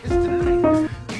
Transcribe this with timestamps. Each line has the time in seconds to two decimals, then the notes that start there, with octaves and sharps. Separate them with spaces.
0.10 F4
0.28 F4
0.46 F4
0.64 D#4